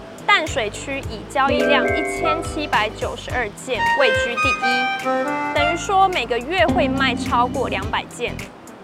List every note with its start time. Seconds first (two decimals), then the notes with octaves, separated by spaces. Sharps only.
1.46 B3 D4 B4 D5 D7
1.58 G#4 E5 G6
1.83 G4 F5 C7 C#7
2.21 G4 B4 D#5 F5 F#5 E6
3.78 A#5
3.99 C5
4.37 D#6
4.63 G5
5.05 C4
5.24 D4
5.59 F5
6.68 B1 F#2 A#3 C4